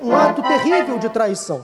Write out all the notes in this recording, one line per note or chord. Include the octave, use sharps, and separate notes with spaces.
E3 F3 G#3 A3 D4 F4
C4 B5
D#5 F5 A5
A3